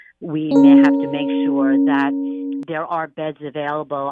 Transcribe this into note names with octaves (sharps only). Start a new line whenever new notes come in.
C#4 A#4